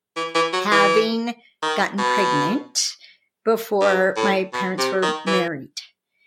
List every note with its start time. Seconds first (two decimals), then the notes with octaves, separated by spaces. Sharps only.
0.16 E3
0.35 E3
0.53 F#3
0.71 E3
1.62 D#3
1.98 B2
3.81 G2
4.16 A2
4.53 B2
4.78 C3
5.02 D#3
5.27 E3